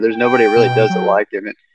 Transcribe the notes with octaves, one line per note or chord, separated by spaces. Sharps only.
G5
B2
F#3